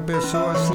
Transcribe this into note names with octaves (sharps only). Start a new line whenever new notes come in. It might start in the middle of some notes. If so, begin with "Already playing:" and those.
Already playing: E3
B4 B5
C#4
E5 E6
E3 C#5 C#6